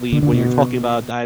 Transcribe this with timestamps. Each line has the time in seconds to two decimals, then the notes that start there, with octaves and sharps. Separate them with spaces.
0.12 D3
0.23 D3
0.33 B2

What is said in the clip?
lead when you're talking about a guy